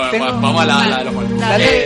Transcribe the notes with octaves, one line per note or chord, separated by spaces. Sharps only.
A#2 G3 A#3 F6
G#5
A#4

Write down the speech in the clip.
va, Tengo- va, vamos a la, de los muertos. Dale.